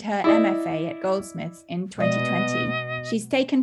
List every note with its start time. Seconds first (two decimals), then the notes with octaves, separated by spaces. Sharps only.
0.24 E4 D5 D#5
1.99 B2 G#3 D5 D#5